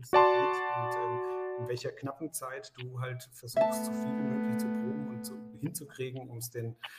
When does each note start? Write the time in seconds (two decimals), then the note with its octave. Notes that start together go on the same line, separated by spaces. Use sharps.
0.13 F#4 D5 A5 C6
3.56 A3 B3 E5 A5